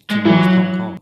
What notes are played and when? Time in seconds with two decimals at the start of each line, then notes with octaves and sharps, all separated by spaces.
0.10 G#3
0.25 E3 F#3